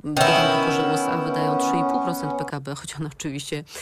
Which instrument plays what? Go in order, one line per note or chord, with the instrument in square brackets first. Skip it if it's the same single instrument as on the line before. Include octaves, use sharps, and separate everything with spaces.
[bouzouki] D#3 E4 [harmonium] B3 C#4